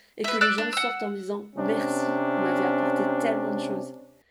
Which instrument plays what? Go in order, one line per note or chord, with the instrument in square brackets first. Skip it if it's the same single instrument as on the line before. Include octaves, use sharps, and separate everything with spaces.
[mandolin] B4 E5
D5 E6 F#6
D4
F#5 E6
[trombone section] C3 C#4 D4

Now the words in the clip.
et que les gens sortent en disant merci, vous m'avez apporté tellement de choses.